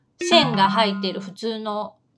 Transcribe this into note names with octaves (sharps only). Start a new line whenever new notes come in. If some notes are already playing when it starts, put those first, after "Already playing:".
F4
A#3
D#3
G3
G3